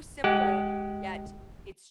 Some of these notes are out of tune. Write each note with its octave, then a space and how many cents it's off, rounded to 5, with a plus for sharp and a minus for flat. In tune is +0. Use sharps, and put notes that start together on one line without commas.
G#3 +0 G4 -20 F#5 +5